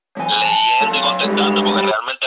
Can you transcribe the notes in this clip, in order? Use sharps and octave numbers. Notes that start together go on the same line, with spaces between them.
F3 G#5
A5
F#3 A4
G#2 G3
G3